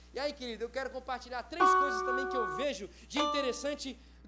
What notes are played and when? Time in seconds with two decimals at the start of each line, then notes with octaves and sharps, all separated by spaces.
1.60 F#4 F#5 C#6 D6
3.17 D4 D5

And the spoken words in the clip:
E aí, querido, eu quero compartilhar três coisas também que eu vejo de interessante o